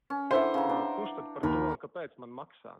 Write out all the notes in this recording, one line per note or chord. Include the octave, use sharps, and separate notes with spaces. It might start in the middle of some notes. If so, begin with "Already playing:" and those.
C#4
D3 E3 C5 E5 F#5
C#3 A#5
D4
D#2 A#4 B5